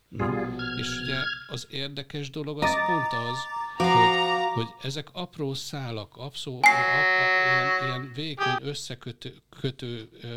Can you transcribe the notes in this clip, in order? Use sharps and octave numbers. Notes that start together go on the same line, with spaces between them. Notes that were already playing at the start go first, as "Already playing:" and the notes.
A#1 B2 G3 F4 G#4
F6 G#6
D#5 A#5 D6 A6
F3 F#4 F5 A#5 D6
F#3 G#5 C7
G4 G#4